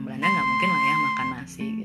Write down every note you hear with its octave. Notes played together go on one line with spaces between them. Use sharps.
C6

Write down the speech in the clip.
Belanda nggak mungkin lah ya makan nasi